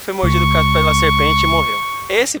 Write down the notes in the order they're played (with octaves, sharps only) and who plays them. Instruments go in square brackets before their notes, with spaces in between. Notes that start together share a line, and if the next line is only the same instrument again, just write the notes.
[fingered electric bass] C#2 [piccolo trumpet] C#6